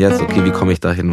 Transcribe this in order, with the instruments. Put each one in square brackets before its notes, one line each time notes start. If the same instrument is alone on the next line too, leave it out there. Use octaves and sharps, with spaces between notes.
[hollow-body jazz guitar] F#2 B3
A#3
F#2 A3
A#3
F#2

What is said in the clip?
jetzt? Okay, wie komme ich dahin?